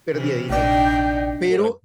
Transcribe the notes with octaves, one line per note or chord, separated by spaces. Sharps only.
C3 E3 C#4
A#1 D4 D#4 D5 G5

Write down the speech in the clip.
pérdida de dinero. Pero